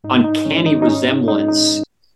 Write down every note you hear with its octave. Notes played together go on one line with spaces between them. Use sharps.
G#2 D#4
D#4
D#3 G#3 C#4
D#4
D#4
G#2 C#4
D#4
G#3 D#4
D#4